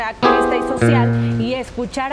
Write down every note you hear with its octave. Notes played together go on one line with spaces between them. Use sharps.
B3 E4 G4 G#4 C5
A#2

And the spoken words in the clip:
activista y social, y escuchar